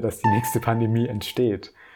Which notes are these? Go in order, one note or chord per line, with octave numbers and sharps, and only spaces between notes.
A5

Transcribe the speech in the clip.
dass die nächste Pandemie entsteht.